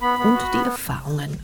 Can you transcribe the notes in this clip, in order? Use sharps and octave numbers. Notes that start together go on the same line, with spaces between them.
B3 B5
B3
F#4
B3